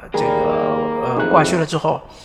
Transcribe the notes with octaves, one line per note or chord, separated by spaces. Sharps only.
D#2 G3 A#3 G#4 A#4
F2 E3 D#4 G#4 E5 A#5 F#6